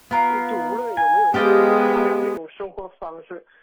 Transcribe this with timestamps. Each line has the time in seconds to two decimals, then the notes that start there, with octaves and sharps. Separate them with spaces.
0.11 B3 F4 A#4
0.97 G#5
1.34 G#3 B3 C4 G4 D#5 F5 G5 A5